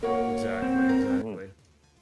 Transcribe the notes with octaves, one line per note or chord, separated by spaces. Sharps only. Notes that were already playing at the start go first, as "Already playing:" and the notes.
A#3 F#4 C#5
C4
A#4